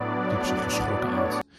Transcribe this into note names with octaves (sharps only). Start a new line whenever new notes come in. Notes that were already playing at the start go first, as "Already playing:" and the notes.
Already playing: A2 F#3 B3 D4 D5
C#5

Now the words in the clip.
riep ze geschrokken uit.